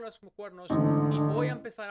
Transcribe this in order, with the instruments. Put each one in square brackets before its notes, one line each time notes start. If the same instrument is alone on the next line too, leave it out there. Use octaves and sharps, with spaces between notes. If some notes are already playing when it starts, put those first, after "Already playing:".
[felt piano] A1 G#2 [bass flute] D3